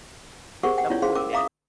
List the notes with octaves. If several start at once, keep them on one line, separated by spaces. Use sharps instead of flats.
G4 G#4 A#4 C5 F#5 C#6
F#5 G5
C#4 E4 F4 C#5 D5
C#4 G#4 C5 F5 C6
C#4 A#4 D6 E6
E5 F5 A#5 D6 D#6